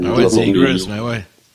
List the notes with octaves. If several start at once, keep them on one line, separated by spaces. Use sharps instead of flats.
A#2
A2
G2
F#2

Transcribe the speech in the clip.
Ah ouais, c'est mais ouais.